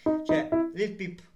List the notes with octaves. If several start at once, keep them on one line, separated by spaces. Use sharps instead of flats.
D#4
D#4
E4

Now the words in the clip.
Cioè, Lil Peep,